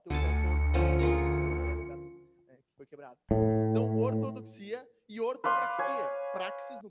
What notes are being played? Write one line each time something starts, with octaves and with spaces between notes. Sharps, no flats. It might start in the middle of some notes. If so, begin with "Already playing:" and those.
D2 D3 G#5 A5 C#7
D3 F3 C#4
F4 G#4 A#4
A2
B4 D5 F5 C6
C#5 G#5